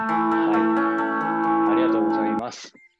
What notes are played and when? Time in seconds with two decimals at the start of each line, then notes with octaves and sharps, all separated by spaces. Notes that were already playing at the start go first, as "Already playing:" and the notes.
Already playing: A3
0.09 E3
0.31 A3
0.53 A3
0.76 C#4
0.98 A3
1.21 E3
1.43 E3
1.66 A3
1.89 C#4
2.10 A3